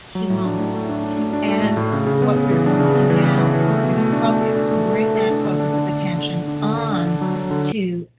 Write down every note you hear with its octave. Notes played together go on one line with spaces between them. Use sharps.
F#3
A2
D4
A2
A3
D4
D4
A3
D4
A3
A2
A2
C#3
C#3
B3
C#3
E3
D4
C#3
B3
E3
C#3
E3
E3
A3
B2
A3
D4
A3
A4
D4
A3
A4
A3
A4
D4
D3
D4
D3
D4
D4
D3
D3
D4
D3
D3
D3
D4
F#3
F#3
D3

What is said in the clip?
humongous. And what we're going to do now is we're going to focus, bring that focus of attention on to